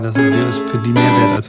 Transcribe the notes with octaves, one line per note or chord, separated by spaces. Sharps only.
C#4 G#4
A3
G3 D4 B4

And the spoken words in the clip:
das Bir ist für die mehr wert als